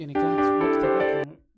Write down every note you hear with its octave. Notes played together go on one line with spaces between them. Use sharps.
D4 G4
D4 G4
E4 A4
G4 C5
A4 D5